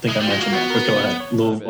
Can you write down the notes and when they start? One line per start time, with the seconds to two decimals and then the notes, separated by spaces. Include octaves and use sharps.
0.08 G#3 E4
0.20 G3
0.27 G#3 F4
0.38 A#3 F#4
0.53 B3 F#4
0.70 A#4
0.75 B4
1.20 C#5